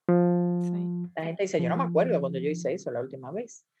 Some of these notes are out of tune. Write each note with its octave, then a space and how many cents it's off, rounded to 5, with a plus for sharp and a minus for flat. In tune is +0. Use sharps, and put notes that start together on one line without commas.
F3 +10
F3 -25